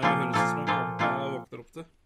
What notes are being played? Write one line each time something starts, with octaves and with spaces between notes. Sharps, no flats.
A#2 F3 A#3 F4 A4
A#2 F3 A#3 F4 A4
A#2 F3 A#3 F4 A4
A#2 F3 A#3 F4 A4